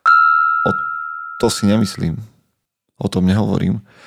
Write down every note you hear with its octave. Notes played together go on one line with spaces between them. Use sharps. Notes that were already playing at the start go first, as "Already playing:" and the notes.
E6 F6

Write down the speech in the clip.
o to si nemyslím. O tom nehovorím.